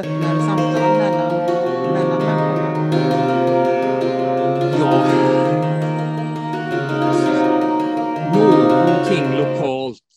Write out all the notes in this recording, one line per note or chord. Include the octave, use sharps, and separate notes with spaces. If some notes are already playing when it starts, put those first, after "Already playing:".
D#3 C#5
D#3 C#5
A#3
A#3 C5
A#3 A#4
A#3
A#3
F3
F3 F#4
C3
D#3
A#3
D#3 D#4
G#3
F#3
D#3
C3 F4
C3 F4
A#3
A#3
C3
G#3
C3 F4
F#3
C#3
C#3
F4
F3 D#4
C3 F4
A#3 G#4
A#3
D#3
D#3
A#3
A#3
A#3
A#3
A#3 F#4
C#3 F4
A#3 D#4
F4
C3
F4
F#3 D#4
A#3
A#3
A#3
A#3
D#3
C3 D#4
G#3 F4
C#3 F#4
C#3 C#5
C#3 C5
G#3
A#3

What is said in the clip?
öppnare samtal mellan, mellan människorna. Ja, någonting lokalt